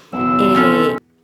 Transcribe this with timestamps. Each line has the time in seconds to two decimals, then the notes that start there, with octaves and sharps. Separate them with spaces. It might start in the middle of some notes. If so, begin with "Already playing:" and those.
0.13 B1 F#2 C#3 E3 E6
0.54 C4 C#4 A4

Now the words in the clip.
e,